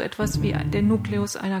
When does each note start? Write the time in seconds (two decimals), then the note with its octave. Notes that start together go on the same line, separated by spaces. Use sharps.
0.21 F#1 E2 C#3
0.34 D#2 A#2 D3 D#3
0.82 G2 A#2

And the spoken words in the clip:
etwas wie der Nukleus einer